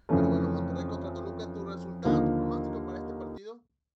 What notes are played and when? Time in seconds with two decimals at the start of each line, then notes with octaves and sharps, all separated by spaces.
0.09 F2 C#3 E3 A3 C#4
2.05 D#2 D3 F3 A#3 D#4